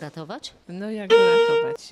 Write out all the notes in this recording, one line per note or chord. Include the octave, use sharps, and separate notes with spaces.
A#4